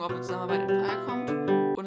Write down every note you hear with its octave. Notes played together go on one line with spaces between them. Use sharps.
B2 F4
B2
G3
G3
E4 F4
B3
D3
G3